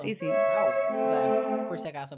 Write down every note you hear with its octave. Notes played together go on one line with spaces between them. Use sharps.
C#5 E5
A3 C4